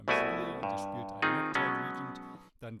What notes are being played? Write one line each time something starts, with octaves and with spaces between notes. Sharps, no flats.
C2 B2 A3 E4 F#4 G#5
G2
D#3 C4 D#4 F4 G#4
B2 F#3 G#3 B3 C#4